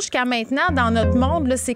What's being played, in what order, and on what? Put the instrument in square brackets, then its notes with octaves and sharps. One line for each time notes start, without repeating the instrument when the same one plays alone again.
[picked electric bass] F2
[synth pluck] E2 G#3 C5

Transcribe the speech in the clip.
jusqu'à maintenant, dans notre monde, c'est